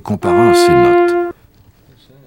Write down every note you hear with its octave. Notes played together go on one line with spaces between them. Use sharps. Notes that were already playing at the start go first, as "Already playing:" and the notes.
F4